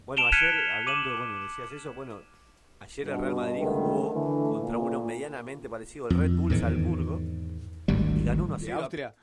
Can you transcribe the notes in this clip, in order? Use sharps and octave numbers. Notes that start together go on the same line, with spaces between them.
A5 D7 E7 F7 G7
F6 F#6 G#6 B6 C#7 D#7
D6 D#7 E7 F#7
G2 B2
C#2 G2 D3 D#3 A3
D3 E3 A3
A#2
F2
E2 G#2 D#3
G#1 D2 G3